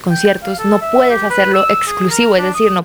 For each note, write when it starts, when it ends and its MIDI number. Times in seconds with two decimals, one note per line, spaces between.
0.10 0.34 79
0.42 0.58 77
0.59 0.81 69
0.81 1.06 76
1.10 1.26 67
1.30 1.50 71
1.53 1.82 88
1.87 2.06 68
2.10 2.32 70
2.38 2.52 62
2.54 2.77 87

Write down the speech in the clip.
conciertos, no puedes hacerlo exclusivo, es decir, no